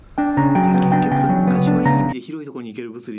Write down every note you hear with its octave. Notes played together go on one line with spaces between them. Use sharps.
D4 G5
C#3 A#5
F#3 G5
B3 G5
D4 G5
C#3 G5
F#3
B3
D4
C#3 A#5